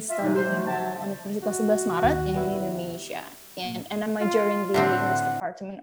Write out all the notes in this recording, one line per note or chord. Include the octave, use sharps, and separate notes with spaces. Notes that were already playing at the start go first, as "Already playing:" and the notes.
F4 E5
A2 C3 E3 G#3 D#4
C5
F3 A3
D3 F#3 G4 E5 A5
F#4
D#2
G3 B3 E4
F4
A2 D3 C4 F#5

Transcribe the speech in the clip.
studying in the Universitas 11 Maret in Indonesia. And, and I'm majoring the English department